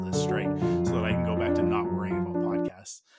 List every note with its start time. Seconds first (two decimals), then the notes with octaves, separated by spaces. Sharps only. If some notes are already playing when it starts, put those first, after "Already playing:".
Already playing: F#2
0.13 D3 A4
0.29 F#4
0.37 F#2
0.45 D4
0.62 F2 F4
0.87 F2
1.11 F2
1.36 F3
1.48 D4
1.61 F3 F4
1.85 F#2
2.11 F3 F4
2.34 F3 D4
2.51 D4